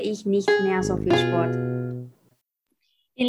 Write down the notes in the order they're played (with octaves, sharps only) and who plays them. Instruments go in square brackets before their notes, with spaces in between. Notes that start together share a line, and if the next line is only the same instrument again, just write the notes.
[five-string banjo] G#4
[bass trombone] G#1
[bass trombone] B2 [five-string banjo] F4 G#4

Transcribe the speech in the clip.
ich nicht mehr so viel Sport. In